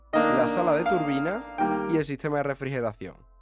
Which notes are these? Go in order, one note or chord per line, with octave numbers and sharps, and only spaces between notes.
D#3 A#3 D4 D#5
F5
D#3 G3 A#3 G5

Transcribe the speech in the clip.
la sala de turbinas y el sistema de refrigeración.